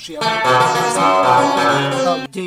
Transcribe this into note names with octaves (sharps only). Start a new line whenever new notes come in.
A3
B2
A#3
A#3
F#2
B2
C#4
A#2
C#3
C4